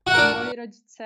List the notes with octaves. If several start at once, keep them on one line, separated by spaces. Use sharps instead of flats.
D4 F#4 A#4 F#5